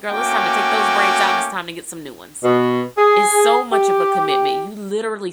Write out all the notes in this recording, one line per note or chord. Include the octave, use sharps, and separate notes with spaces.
A3 A#3 C#4 F#4 G5 D6
B2
G#4
G4